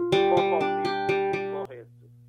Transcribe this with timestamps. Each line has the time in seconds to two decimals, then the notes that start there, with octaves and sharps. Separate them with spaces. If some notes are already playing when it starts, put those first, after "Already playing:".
Already playing: F4
0.12 G3
0.37 G3
0.61 D4
0.85 G4
1.09 G3
1.33 G3